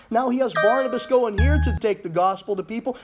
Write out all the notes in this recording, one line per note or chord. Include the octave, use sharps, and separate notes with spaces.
D#5 D6 G6 A#6
D#2 G#5 G#6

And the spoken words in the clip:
Now he has Barnabas going here to take the gospel to people.